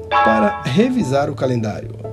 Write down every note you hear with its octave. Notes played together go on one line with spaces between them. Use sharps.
D5 G#5 B5 C#6 E6 G#6